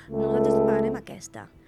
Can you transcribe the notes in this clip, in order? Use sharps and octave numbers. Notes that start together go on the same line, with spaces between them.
C#2 A3